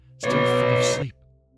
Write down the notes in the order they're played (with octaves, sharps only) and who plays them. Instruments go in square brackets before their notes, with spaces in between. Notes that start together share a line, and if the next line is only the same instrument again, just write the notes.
[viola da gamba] B2 [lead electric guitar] B4 C#5